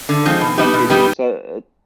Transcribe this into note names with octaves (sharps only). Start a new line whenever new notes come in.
D3
F3 G#3 C4 D#4
B2
G3 B3 D#4 G4
B2
G3 B3 D#4 G4